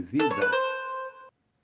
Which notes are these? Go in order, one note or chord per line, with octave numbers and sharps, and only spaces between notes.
A4
C#5
B4
C5